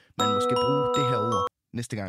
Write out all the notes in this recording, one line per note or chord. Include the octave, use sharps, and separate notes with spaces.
B3 B4 E6
B5
E6
C#6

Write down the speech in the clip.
man måske bruge det her ord næste gang.